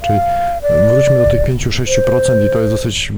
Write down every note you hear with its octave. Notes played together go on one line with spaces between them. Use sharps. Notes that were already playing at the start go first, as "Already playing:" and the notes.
F5
D5
C5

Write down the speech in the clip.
Czyli wróćmy do tych 5-6% i to jest dosyć